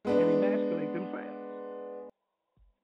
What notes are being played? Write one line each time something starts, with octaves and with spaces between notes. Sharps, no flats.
G#3 B3 D4